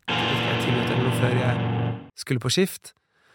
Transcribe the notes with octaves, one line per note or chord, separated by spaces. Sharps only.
F#2 A#2 D3 E3 F4